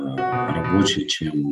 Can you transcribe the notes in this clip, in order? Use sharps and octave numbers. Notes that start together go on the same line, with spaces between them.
F#4
B2
B2
B2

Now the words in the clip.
рабочий, чем